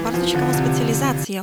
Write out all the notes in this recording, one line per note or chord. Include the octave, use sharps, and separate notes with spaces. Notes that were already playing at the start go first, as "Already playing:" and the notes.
Already playing: E3
F3
D3
C3